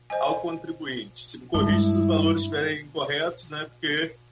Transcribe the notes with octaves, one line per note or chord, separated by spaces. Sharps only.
C5 D#5 G#5
G2 G#3 E4 A5